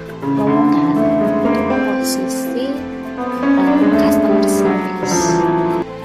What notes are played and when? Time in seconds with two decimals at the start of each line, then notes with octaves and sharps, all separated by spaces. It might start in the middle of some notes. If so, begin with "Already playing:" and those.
0.22 C#3
0.47 D3
0.72 E3
0.96 A3
1.21 G#3
1.45 A#3
1.70 C4
3.18 B3
3.43 C#4
3.57 C#4
3.67 D4
3.81 G#3
3.91 A3
4.29 G3
4.58 G3
4.65 F#3
5.03 F#3
5.11 F3
5.20 E3
5.29 F3
5.40 E3